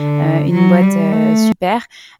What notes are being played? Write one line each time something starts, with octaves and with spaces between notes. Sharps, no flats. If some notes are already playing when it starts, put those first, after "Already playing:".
Already playing: D3
F#3
G3
A3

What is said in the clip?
une boîte super.